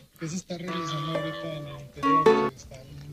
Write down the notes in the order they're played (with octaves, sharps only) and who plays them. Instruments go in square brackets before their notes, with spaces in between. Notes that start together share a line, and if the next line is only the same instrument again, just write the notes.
[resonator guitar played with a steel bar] E3
[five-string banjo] D5
[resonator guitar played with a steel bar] C#4 A#4
[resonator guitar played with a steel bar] C#3 B3 C#4 [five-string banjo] A3 F#4 A4